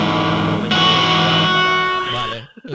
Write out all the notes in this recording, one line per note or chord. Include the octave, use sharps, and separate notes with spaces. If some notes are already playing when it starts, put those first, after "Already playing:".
Already playing: G#2 E3
G#2 E3 F#4